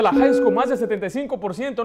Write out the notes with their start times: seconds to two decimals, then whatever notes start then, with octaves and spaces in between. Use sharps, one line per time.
0.12 C#4 B4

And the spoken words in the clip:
la high school, más del 75%